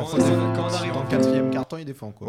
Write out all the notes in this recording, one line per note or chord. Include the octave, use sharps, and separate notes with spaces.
A2 F3 C4
C3 A3 C4